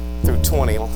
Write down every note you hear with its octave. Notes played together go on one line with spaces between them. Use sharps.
D#2